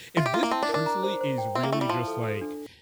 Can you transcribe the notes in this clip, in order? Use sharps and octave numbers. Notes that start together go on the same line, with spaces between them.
F4 E5
G4
E4 F4
A#3
C4 A5
D4
A#4
D4
A#5
C5
C5
G5
C4 E5
A#3
A3 E4
G3
F3 A5
A4
A4
D4